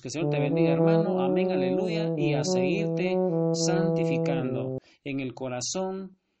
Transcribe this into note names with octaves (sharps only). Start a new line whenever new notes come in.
D3
E3
E3
F#3
E3
D3
F#3
E3
F#3
E3
E3
C3